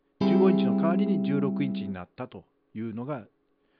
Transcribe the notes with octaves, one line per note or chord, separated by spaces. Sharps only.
G3 C4 E4 G4 G#4